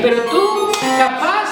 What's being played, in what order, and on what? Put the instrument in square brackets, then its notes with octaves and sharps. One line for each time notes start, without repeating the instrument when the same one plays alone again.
[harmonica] A#3
C6 C#6
D#6
G#4
[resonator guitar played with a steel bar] C4 [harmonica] B5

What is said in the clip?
Pero tú